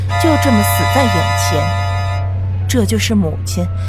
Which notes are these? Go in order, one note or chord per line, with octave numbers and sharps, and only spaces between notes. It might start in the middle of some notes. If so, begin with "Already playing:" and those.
D5 F5 A5 B5 D#6 A6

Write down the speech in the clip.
就这么死在眼前，这就是母亲，